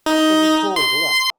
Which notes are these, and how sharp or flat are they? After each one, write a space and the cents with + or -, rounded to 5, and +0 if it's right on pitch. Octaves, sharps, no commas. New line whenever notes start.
D#4 +10
C6 -15